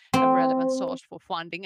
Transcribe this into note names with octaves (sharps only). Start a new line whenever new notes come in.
C4